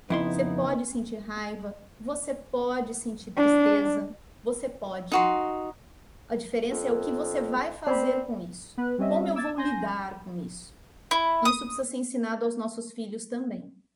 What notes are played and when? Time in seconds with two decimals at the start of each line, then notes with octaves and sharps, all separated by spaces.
0.10 F2 C#3 B3 D#4 E4 C6
3.37 D4
5.12 D#4 F#4 C6
6.72 F2
7.87 C4 D5 B5
8.78 B3 B4 F#6
8.98 G3 C4 C#4 D#5 E5
9.35 D6 E6 G#6 A6
9.57 G#5 C6 G6 A#6
11.11 E4
11.45 D#6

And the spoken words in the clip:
Você pode sentir raiva, você pode sentir tristeza, você pode. A diferença é o que você vai fazer com isso. Como eu vou lidar com isso? Isso precisa ser ensinado aos nossos filhos também.